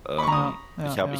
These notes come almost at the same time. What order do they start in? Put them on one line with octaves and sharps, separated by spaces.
B5 C#6 A#5 D#6